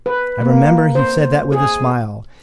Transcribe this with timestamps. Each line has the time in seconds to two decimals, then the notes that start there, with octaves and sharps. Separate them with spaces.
0.06 B4
0.41 A#3
0.95 C5
1.52 G#4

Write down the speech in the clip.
I remember he said that with a smile,